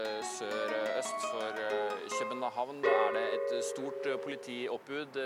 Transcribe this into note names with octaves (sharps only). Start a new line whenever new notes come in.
G#5
F#4
D5
D#4
E5
C#6
D#5
F#5
A#4
G#4
D#6
C5
G4 G#4 A#4 C#5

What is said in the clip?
sør-øst for København, er det et stort politioppbud.